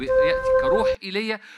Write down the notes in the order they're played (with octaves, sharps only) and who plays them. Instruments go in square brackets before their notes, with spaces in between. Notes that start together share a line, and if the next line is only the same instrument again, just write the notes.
[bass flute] C5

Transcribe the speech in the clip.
ياتي كروح إيليا